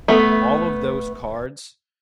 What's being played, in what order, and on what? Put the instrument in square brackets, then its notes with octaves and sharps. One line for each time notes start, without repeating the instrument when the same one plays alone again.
[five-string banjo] A3 B3